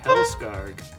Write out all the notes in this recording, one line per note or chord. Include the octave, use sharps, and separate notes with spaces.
C5
A#4